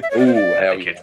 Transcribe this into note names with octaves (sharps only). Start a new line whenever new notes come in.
E5
C#5
D5
C5
D5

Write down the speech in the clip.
Ooh, hell yeah.